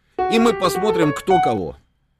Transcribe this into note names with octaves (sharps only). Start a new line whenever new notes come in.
F#4
F#4
G4
G4
F#4
A4
C#5
F#5